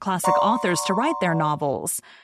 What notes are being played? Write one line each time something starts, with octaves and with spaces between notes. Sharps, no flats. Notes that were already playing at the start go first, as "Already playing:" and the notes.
D5 F#5 A#5 C6 C#6